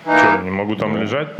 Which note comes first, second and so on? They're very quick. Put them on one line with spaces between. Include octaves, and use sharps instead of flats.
E3 D#4 A#3